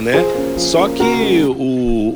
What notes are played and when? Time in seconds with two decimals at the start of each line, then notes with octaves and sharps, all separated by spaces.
0.13 F3 G#4 C5
0.34 A#3 C#4
0.56 F3
0.77 A#3 C#4
0.99 C#3 F#4 A#4
1.21 G#3 C#4